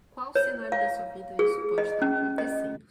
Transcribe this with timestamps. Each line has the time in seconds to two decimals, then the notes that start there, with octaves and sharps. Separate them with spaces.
0.35 C#5
0.72 F5
1.39 G#4
1.78 D#5
2.02 C#4
2.38 D#5